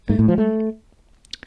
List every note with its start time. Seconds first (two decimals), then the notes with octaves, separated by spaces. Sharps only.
0.09 G#2
0.19 A2
0.28 F3
0.38 A3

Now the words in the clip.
Øhm,